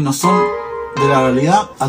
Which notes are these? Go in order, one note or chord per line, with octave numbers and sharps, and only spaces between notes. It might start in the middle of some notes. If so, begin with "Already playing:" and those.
G#4 D5 B5 C6
A#4
C5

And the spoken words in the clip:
no son de la realidad a